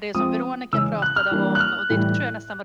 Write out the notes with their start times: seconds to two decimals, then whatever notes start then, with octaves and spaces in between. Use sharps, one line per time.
0.14 F3 G#3 C4 D#6
0.73 C#3 E3 G#3 C#4 E6
1.02 F#6
1.16 F6
1.31 E3 G3 A#3 D4
1.55 F#6
1.60 F6
1.90 A2 E3 G3